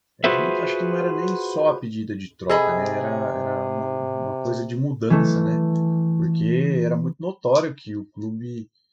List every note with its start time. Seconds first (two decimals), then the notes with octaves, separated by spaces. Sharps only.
0.24 F4 F#4 G#4 B4 C5 E5
2.49 C3 G#4 A4 D#5 B5
5.10 E3 A3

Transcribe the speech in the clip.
é, acho que não era nem só a pedida de troca, né? Era, era uma, uma coisa de mudança, né? Porque era muito notório que o clube,